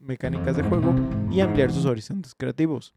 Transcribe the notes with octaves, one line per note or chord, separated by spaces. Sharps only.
E2
F2
E2
F2
G#2
A#2
C3
E3
G#2
F2
G#2
E3